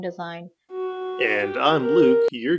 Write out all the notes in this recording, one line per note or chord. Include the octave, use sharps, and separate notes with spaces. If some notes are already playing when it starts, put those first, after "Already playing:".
F#4
G4
A#4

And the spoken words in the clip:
design. And I'm Luke, your